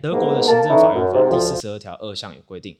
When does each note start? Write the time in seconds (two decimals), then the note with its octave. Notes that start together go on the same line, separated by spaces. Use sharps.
0.12 G#2 B2 A#3
0.48 A#3 A5
0.69 D3 E3 C#4 D#4 E4
0.94 F#2
1.14 G#2 C3
1.31 D2 F3